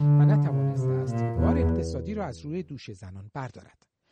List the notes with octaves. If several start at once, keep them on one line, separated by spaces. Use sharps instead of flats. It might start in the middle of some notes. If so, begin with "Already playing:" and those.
Already playing: D3
C#3
C3
A#2
E2